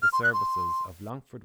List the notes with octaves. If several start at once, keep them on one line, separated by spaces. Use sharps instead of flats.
F6
C6
F#6
C6